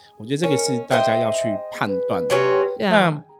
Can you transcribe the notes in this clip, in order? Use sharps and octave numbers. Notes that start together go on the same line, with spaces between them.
C#4 A#4
C5 D#5 E5 G5
B4
C3 F#3 C#4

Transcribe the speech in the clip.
我觉得这个是大家要去判断的。那。